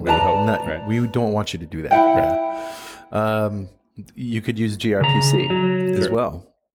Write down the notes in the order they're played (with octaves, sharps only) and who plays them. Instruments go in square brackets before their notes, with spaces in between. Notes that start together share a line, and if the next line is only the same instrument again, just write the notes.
[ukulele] B4 D5 A5 A#5
E4 F#5 G5
[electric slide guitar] C#3 A#5
F#3